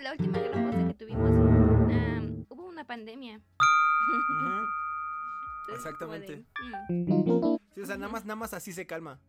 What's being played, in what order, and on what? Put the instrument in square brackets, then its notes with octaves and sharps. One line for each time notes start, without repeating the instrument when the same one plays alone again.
[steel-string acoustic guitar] D3 E3 F#3
G4 G#4 A#4 D5 F5
A#3 E4 G4 E5
F2 G3 A4 E5 F5
[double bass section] D#2 A2
[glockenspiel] D#6 F6 D7
[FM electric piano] D6 G#6 A6
G5
F3
D#3 F#3 G3 D#4 F4
F3 A#3 C4 C#4 F4 A#4
A#3 D4 E4